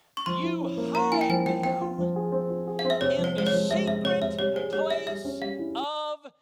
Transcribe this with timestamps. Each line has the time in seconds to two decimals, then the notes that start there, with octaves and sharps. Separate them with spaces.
0.17 C#6
0.26 F3 C6
0.43 E4
0.61 C#4
0.77 A#3
0.95 A#3 A#5
1.12 E4 G#5
1.21 G5
1.29 F3 G#5
1.46 F3 G5
1.63 C4 G5
1.81 F4
1.98 F3
2.16 G#4
2.32 C4
2.50 F4
2.68 G#4
2.79 F5
2.85 C4
2.90 E5
3.01 C3 C#5
3.18 F3
3.24 C5
3.36 G#3 C5
3.47 C#5
3.53 F3
3.70 G#3 E5
3.87 C3 E5
4.04 C3 C#5
4.22 C3 E5
4.39 G3 C#5
4.56 G#4 C5
4.73 G3 C#5
4.90 G#4 E5
5.07 G3 E5
5.25 C#4
5.42 G3 F5
5.59 E4